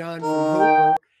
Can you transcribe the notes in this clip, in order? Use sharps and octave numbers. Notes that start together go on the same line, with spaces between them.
D#3 A#4
G5